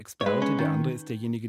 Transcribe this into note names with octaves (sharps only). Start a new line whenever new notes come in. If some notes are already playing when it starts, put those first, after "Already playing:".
C#5
G#3 B4
C#4
D#3